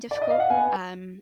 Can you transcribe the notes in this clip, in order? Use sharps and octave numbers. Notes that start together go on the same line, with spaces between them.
D5
D#5
F5
F#5
B3 G#5